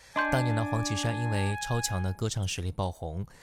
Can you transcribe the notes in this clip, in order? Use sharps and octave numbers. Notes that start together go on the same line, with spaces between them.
D4 D#5 G#5 C6 G6